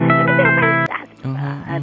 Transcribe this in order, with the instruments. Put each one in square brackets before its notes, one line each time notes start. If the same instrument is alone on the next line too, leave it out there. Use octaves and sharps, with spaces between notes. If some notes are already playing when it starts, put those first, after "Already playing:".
Already playing: [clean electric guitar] C3 E3 A3
E5
B4
C5
E4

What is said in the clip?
他说你不要犯死啊，怎么的啊？